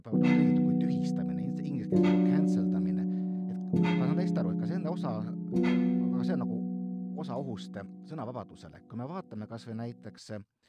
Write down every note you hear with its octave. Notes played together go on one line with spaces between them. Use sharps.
D#3 F#3 B3
F#3 D4 F4
D3 F3 G#3
F#3 B3 F4